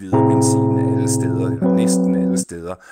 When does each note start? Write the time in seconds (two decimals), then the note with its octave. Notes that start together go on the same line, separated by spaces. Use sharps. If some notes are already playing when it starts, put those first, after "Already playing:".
0.12 A2 C3 C4 E4 G#4 A#5
1.62 F#3 C4 B4